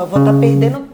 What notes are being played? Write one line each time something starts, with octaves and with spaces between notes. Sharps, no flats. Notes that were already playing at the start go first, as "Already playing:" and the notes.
C#3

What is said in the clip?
eu vou estar tá perdendo